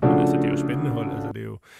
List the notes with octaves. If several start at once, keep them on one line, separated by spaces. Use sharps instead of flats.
C#3 F3 A3 D4 F#4